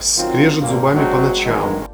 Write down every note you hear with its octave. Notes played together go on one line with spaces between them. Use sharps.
D#3 F#3 C4 F4
D2 G2 A#2 A#3
C#3 F#3 G#3 C4 D4 F#4
G#1 E2 D#3 G#3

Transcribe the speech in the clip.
скрежет зубами по ночам,